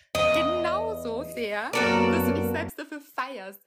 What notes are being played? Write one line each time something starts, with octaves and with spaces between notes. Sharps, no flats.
E2 D#5
F#2 A#3 B3 F#4 A4 A#4 D5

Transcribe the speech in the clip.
genauso sehr, dass du dich selbst dafür feierst.